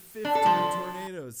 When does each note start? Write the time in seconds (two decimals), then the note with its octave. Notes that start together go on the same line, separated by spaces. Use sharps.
0.25 D4
0.35 A4
0.46 F3